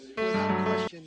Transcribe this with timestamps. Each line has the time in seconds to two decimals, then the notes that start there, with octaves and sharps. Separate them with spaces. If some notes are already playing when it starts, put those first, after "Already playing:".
0.17 A3
0.34 G2
0.49 F#3
0.66 A3